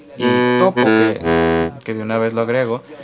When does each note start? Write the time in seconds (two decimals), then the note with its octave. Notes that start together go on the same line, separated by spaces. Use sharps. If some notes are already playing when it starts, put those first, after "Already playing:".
0.18 B2
0.76 B2
0.84 A2
1.18 E2